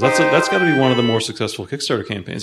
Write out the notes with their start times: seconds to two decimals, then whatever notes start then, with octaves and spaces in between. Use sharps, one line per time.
0.01 D#4 G4 C5
0.49 G4 G5
0.82 A4 B5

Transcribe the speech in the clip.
That's a, that's got to be one of the more successful Kickstarter campaigns.